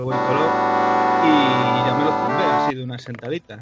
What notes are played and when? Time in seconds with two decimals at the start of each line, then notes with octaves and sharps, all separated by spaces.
0.10 A2 G3 B3 D4 F#4
2.27 D3 A3 D4 G4
2.46 F#4